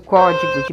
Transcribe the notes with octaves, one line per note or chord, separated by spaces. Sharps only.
C5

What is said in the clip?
código de